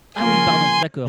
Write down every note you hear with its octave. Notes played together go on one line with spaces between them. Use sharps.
C#3 F3 A#3 F4 G#5 C6